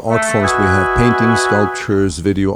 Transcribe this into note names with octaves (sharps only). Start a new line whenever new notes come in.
A3
F#4 B4 D#5 E5 F#5 G#5